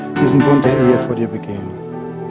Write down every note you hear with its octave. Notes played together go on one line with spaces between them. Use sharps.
D3 F#3 G3 F#4
D3 D4
D2 C3 C4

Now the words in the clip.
diesen Bund der Ehe vor dir begehen.